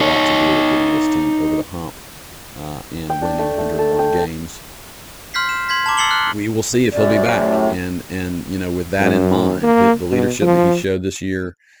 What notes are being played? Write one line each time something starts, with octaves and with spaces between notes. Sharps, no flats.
D#4 C#5
G5
D4
A3
A3
A4
G5
C6 F6 G6 B6 C7
E7
C6 G#6 B6
A5 A#5 D6
E6 A6 C7 C#7 F#7 G7
F6 F#6
F#2 C3 D5
A2
F#2
A#3
B2
F3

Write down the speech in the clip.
lot to do with getting this team over the hump uh, and winning 101 games. We will see if he'll be back, and and you know with that in mind, the leadership that he showed this year,